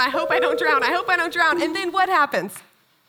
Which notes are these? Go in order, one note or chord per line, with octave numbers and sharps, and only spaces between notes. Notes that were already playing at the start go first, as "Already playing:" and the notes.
C#5 D#5
B4
A#4
A4
F4
E4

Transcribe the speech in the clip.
I hope I don't drown. I hope I don't drown. And then what happens?